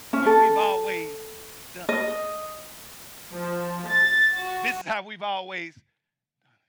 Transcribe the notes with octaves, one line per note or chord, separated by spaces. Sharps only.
C#4
A4
D#5
F3
A6
F#4